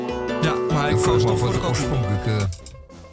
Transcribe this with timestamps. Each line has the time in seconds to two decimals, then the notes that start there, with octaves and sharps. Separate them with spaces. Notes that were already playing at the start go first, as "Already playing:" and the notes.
Already playing: B2 A3
0.08 B4
0.28 B2 A3 D5
0.69 D3 F#3 B3 E5
1.11 D3 F#3 B3
1.52 B2 F#3 B3 E5
1.63 F#5
1.73 E5
1.83 D5
1.93 B2 F#3 B3 E5
2.03 D5
2.14 D5
2.25 D5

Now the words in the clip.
Ja, maar hij koos toch voor de de oorspronkelijke